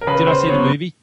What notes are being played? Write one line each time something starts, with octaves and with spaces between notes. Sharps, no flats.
A#4
C#3 B4
C5
F#3 B3 C#5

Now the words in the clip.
Did I see the movie?